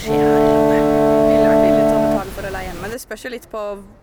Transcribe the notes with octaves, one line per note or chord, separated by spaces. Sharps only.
D3 A3